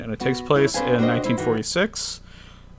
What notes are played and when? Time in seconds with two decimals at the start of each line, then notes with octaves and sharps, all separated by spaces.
0.21 B3 F#4
0.55 E2 E4 C#5
0.74 C4 D4 B4 C5 F5 G#5
0.99 D4 F#4 G4 B4 C5 D#5
1.24 D#4 E4 C5
1.38 D#3 E3 F#4